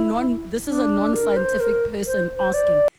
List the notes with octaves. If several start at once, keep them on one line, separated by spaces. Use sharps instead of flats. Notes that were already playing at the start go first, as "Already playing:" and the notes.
Already playing: E4
D4
A#4
C5
A#4
C5
C5
D5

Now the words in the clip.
non, this is a non-scientific person asking.